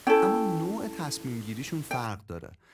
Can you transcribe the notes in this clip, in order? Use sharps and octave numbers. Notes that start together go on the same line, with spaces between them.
C#4 E4 A4 G5
G5